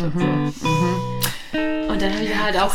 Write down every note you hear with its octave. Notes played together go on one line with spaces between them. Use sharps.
D3 B3
B1 B4
D#4 A4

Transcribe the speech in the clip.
und so. Mhm. Und dann habe ich halt auch